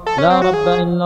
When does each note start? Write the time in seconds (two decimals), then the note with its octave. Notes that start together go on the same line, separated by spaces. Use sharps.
0.06 A4
0.18 C#4
0.30 C4
0.42 F#4
0.54 G#4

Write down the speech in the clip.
لا رب إلا